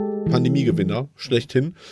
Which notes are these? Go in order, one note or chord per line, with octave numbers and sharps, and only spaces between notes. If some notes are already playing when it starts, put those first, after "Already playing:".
Already playing: G#3 G4 A4
E3
E3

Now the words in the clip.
Pandemiegewinner schlechthin.